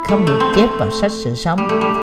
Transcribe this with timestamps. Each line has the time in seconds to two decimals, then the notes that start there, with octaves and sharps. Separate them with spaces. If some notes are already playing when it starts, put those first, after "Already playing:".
Already playing: E4
0.08 A3
0.27 A3
0.40 C4
0.54 A3
1.58 G3
1.69 A3
1.81 G3